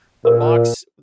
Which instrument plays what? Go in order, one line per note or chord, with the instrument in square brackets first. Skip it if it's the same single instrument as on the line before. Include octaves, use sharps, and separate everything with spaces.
[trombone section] A#2 [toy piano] A#4